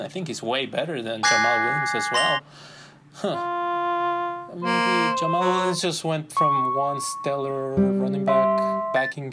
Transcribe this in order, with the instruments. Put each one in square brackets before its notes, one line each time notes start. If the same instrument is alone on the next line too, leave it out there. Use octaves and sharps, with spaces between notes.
[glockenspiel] G#5 D6 F#6 G#6 A#6 C7
C6 A#6 F7 G7
[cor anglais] F4
[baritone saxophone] A#3 [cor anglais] C5
[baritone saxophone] F#3
[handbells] C#6
[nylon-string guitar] G3
[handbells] E5 C6
A6